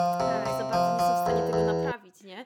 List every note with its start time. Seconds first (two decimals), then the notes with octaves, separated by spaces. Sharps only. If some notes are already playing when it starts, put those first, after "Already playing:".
Already playing: F3 F4
0.20 C3
0.46 C3
0.73 F3
0.99 F3
1.26 E2
1.53 E2